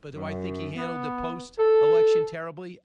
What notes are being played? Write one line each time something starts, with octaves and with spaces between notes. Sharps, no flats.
F#2
B3
A4